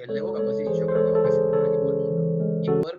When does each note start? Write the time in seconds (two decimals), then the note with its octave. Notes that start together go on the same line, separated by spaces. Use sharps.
0.09 G#3 A4 C#5
0.38 G#3 A4 C#5
0.67 E3 G#4 C5
0.88 C5
0.95 G#3 A4 C#5
1.15 A4
1.24 C#3 G#4 C5
1.53 C#3 A4 C#5
1.82 C#3
2.10 E3
2.40 G#3
2.68 C#3 F#4 A4